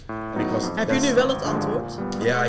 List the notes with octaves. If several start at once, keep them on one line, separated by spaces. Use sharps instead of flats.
A2
F#3 B3 D#4
F2
D3 F3 A3
G#1
G2 D3 F3 G#3
A#2
G3 B3